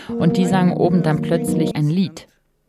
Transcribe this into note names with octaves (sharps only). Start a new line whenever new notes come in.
A#3
F#3 A#3
B3
D#3
F#3 A#3
D#3 A#3
B3
F#3 A#3 D#4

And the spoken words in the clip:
und die sangen oben dann plötzlich ein Lied.